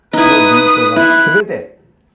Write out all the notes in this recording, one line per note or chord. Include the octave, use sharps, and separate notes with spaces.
D#4 E4 B4 D#6
E4 F#6